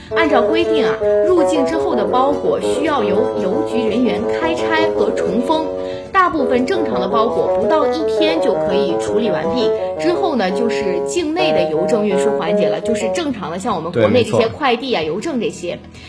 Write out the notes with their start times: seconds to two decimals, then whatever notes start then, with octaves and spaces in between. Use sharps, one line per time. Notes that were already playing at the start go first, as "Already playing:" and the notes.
0.11 A3
0.29 G#3
0.42 G#3
0.47 A3
0.65 A3
1.01 G#3
1.37 F#3
1.55 E3
1.73 C#3
1.91 B2
2.02 G#2
2.08 F#2
2.25 F#2
2.43 F#2
2.62 G#2
2.74 E2
2.80 F#2
2.98 G#2
3.16 A2
3.33 G#2
3.51 A2
3.70 A2
3.87 F#2
4.05 G#2
4.23 A2
4.41 B2
4.58 A2
4.76 G#2
4.95 G#2
5.06 F#2
5.17 E2
5.29 F#2
6.38 E2
6.55 F#2
6.73 A2
6.91 B2
7.10 C#3
7.28 E3
7.45 F#3
7.63 G#3
7.81 B3
7.99 A3
8.17 G#3
8.28 E3
8.35 F#3
8.53 D#3
8.70 C#3
8.89 A2
9.06 G#2
9.24 D#3
9.43 E3
9.60 A3
9.78 F#3
9.96 D#3
10.13 C#3
10.50 C#3
11.39 D#3
11.75 D#3
12.10 C#3
12.46 G#3
12.83 G#3
13.00 F#3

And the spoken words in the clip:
按照规定啊，入境之后的包裹需要由邮局人员开拆和重封。大部分正常的包裹不到一天就可以处理完毕，之后呢就是境内的邮政运输环节了，就是正常的像我们国内这些快递啊、邮政这些。